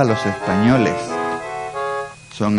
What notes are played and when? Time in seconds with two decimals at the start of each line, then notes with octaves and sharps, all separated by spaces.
0.07 G4 C5 E5 G#5
0.40 D#4 G#4 C5 F5 A5
0.74 D4 F4 A4
1.07 B3 E4 G#4 C5
1.40 F#4 A4 C5 E5
1.73 G#4 C#5 F5